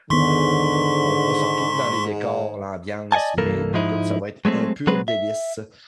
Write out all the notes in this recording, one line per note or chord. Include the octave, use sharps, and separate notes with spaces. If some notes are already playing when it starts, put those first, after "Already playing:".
G#2 D3 D#3 B3 C6 C#6 B6
D5 D#5 F#5 G#5 A5
C2 G2 E3 A#3 A4 A#4
G#2 F3 G#3 D#4 E4
F#3 G#3 A3 C4
F#3 G#3 C4 B4
E5